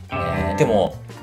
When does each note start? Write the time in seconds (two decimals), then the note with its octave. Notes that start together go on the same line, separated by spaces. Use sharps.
0.12 C3
0.32 G2